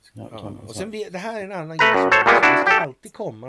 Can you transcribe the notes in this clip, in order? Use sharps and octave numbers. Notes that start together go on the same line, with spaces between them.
A3 B4 A#5
F#2
A4 C5 C#5
A#2 G3 G#3 A#3 B3
D4 E4 F#4
G4 A4